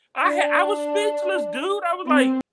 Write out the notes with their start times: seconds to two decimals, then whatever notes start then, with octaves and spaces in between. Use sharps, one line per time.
0.24 D4
2.07 C4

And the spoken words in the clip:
I had, I was speechless, dude. I was like,